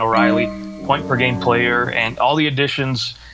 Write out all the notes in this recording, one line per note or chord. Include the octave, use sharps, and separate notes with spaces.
G3 D#4 D#5
F#2 D3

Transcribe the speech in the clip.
O'Reilly, point per game player, and all the additions